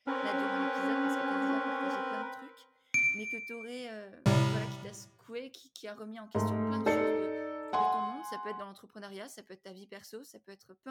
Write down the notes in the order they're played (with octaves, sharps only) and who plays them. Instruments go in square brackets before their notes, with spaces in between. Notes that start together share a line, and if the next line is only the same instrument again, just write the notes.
[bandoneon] C4 A#4 B4 [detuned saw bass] C#4
[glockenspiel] D7
[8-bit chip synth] A2 C3 G3
[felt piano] G#2 A3
D#4 A4 D5 A6 C#7
F#5 G#5 C6